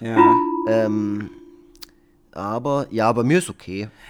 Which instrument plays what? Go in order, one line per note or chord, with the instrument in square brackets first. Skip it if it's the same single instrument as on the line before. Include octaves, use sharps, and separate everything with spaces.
[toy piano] D4 E4 F4 A#5 B5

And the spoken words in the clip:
Ja. Ähm, aber ja, bei mir ist okay.